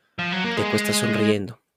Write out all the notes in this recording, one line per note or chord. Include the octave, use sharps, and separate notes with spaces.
F3
F#3
A#3
G#3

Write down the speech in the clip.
Te cuestas sonriendo,